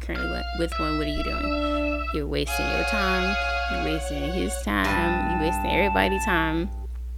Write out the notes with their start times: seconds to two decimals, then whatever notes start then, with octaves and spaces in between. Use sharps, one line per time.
0.16 F5
0.72 E5
1.40 D4
2.47 G#4 C#5 F5 F#5
4.84 G2 A5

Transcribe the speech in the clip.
currently with one. What are you doing? You're wasting your time. You wasting his time. You wasting everybody's time.